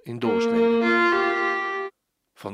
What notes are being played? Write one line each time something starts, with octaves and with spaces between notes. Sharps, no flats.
A#3
A#3
F4
G4